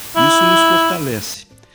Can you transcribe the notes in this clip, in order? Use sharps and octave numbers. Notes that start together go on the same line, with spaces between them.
E4